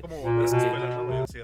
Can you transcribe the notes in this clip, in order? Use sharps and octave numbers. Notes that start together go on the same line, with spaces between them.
A#2
B2
B2
C3